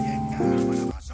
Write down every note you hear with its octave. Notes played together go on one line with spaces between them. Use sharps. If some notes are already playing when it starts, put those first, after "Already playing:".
Already playing: D2 C3 G#3 G5
A#2 G3 C4